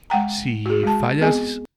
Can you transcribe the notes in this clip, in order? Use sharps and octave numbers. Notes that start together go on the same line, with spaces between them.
G#3 F#5 G5 A#5
F#4 G#4
G#3 A5
B3 C4 G#4 D#5 G#5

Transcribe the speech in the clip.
si falles,